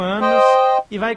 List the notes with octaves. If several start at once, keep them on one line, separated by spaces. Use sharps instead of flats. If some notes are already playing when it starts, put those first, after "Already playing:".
C5 D#5 G5